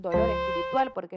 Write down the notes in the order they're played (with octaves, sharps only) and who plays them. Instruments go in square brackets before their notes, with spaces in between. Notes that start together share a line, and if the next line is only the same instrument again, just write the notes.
[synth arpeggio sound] C#2 F3 B6 [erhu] C5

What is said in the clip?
dolor espiritual porque